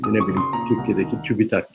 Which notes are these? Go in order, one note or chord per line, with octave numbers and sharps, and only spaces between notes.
F#2 D#6
C#6
F#1
C6
A#2 A#5
C2
D#3